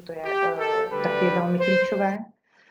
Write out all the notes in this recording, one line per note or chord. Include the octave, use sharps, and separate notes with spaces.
G4
A4
D2 D3 G3 B4
C5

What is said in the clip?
to je taky velmi klíčové.